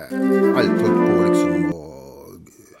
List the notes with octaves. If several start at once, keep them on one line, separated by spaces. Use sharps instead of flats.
G3 C4
G4
G4
E4
F3 D4
A3
A3
B3
D4
E3